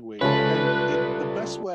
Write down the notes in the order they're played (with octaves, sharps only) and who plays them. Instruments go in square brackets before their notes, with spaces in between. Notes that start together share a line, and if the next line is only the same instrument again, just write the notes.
[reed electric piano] C#2 C#4 [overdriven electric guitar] G3 E4 [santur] F4 A4 [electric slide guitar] B4